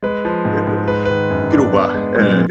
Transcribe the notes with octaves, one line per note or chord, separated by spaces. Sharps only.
G#3 B4
F3
G#2
G#2
G#3 B4
D#3 B4
F#2
D4
B3
G#3
A#2